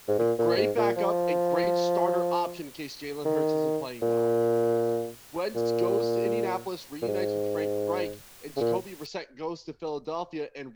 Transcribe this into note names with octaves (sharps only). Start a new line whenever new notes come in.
G#2
A#2
A#2
G#2
A#2
F3
D#3
A#2
A#2
A#2
G#2
C#3
A#2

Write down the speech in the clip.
Great backup and great starter option in case Jalen Hurts isn't playing well. Wentz goes to Indianapolis, reunites with Frank Reich, and Jacoby Brissett goes to Philadelphia and